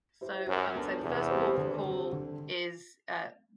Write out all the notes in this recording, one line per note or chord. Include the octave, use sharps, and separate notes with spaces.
E4 G4 C5
F#2 F#3
B3 D4 A4
E2 C3
G3 C4 G4 C5
D3
G3 C4
D3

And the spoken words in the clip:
So I would say the first port of call is uh,